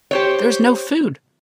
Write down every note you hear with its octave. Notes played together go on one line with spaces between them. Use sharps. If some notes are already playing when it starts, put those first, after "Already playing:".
G4 C5 C#5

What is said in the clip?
There is no food,